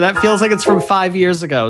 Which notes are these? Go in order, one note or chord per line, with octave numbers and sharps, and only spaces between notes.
G5 A#5 D#6 F6 G#6 A6
F4 G#4 A4 C5 E5